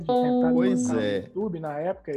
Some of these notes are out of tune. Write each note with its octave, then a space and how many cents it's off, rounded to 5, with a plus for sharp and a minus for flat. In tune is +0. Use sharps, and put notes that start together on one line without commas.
B3 +5